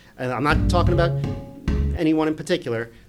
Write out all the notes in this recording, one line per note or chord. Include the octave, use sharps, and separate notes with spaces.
A#1 G2
C#3
C#4
C#2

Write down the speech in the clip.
And I'm not talking about anyone in particular,